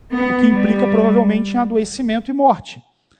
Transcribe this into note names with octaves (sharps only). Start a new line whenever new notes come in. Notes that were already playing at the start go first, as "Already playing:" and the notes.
B3
G3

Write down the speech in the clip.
o que implica provavelmente em adoecimento e morte.